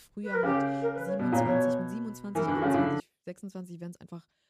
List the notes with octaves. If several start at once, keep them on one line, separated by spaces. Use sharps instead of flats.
B4
A#4
C#3 G4
A#4
B4
C#5
B2 D5
A#2 C#5
B2 C#5
E3 A#4
D3
F#4
C#3
F#4
D3 E4